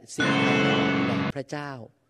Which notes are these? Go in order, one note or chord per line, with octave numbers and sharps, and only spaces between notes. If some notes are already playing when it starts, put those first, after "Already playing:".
C#2 F#2 A2 C#3 E3 C5 F#5 F#6